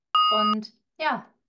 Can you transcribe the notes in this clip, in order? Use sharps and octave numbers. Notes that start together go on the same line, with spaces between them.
D#6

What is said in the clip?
Und ja,